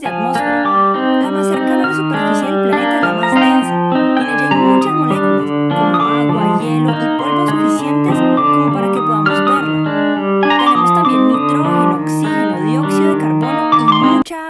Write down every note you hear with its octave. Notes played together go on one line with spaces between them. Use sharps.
F3 G#5
A#3 D4
G3 D6
C4 D#4
G3
C4 D#4
D#3 F6
G#3 D4
G3
A#3 D4
F3 F6
A#5
C4 D#4 F5
G5
F3
C4 D#4
G5
D3 G#5
G3 C4 A#5
D#3 D#6
G3 D4
D3
F3 A#3 D4
D#6
D3 D6
F3 G#3
D#3
A#3 D#4
D3 C6
G#3 D#4
D3
F3 C4 D#4
D3 D6
G3 A#3
D#3 D#6
G3 D4 F6
D#6
D#3 F6
G#3 D4
G3
D4 G#5
A#5
C6
D6
F3 D#6
C4 D#4 D6
D3 D#6
F3 A#3 D4
D#3
G#3 D#4
D#3
G3 D4
D#3
A#3 D#4
D#3 D6
D6
C6
G#3 C4 D#4